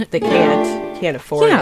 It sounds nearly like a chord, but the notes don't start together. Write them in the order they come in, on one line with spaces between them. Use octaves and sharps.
G#4 A3 F4 D4 G4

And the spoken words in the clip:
They No. can't. You can't afford Yeah.